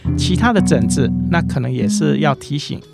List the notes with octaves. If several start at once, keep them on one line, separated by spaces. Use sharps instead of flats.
E1 E2 C3 D4
E1 F#3 B3
G#3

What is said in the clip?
其他的疹子，那可能也是要提醒。